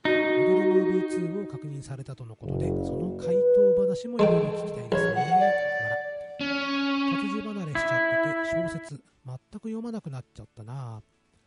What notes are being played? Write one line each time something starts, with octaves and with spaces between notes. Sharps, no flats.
D#4 F#4
F#1
B4
G#3 A4 G5
A#1 C#5
F#5
D5
C#4
E4